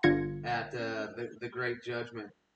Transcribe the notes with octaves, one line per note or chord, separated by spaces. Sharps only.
G1 D3 F4 G#6 A#6 C#7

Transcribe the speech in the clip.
at uh, the the great judgment